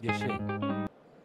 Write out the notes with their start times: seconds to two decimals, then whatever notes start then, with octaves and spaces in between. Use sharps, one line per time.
0.08 G#2 G#4
0.21 G#4
0.29 G4
0.39 G#2
0.49 G4
0.62 C#4
0.69 G3 D#4